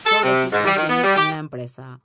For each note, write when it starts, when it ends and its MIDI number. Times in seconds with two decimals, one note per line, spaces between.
0.05 0.22 69
0.23 0.42 48
0.52 0.62 44
0.65 0.75 55
0.76 0.86 51
0.89 1.01 59
1.04 1.16 55
1.16 1.28 67